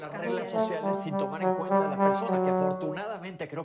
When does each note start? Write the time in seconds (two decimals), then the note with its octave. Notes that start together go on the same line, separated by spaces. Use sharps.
0.24 A#3
0.54 A3
0.83 G3
1.12 G3
1.41 F#3
1.70 G3
1.99 G3
2.28 F#3